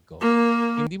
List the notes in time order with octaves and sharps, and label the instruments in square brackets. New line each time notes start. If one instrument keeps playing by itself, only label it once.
[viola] A#3